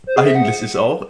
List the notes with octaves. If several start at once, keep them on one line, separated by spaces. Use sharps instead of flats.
C5
G#4
E5
F#5